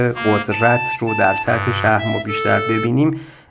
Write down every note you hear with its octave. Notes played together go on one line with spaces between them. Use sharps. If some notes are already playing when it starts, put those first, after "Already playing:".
A#3
A5
A5
G2
E5
A4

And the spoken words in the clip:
قدرت رو در سطح شهر ما بیشتر ببینیم.